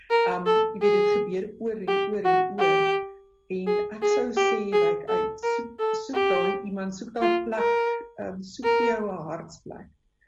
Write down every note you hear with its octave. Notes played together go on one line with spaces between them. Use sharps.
A#4
A4
G#4
G4
F#4
G4
G#4
G#4
G4
G#4
A4
A#4
A4
G4
F4
A#4
A#4